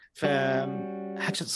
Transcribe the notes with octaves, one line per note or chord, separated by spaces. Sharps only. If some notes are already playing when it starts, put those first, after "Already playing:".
G3 C#4 F#4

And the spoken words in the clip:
ف حق